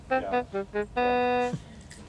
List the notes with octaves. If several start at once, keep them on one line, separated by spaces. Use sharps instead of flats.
C4
B3
G3
G#3
B3